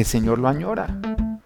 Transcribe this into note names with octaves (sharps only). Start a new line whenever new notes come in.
F#3
E3
G3
A3
A3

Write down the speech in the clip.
el Señor lo añora.